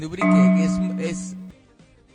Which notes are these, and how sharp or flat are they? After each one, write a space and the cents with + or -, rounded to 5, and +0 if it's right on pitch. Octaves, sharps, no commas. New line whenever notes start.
F#3 +0 D4 +15